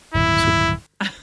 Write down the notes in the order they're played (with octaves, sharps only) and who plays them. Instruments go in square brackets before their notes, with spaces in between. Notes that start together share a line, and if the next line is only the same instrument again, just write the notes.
[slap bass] D1 G2 D#3 [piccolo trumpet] E4